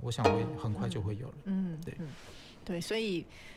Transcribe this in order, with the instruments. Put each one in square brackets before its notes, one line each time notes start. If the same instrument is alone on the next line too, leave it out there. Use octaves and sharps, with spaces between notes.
[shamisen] D#3 A#4 G#5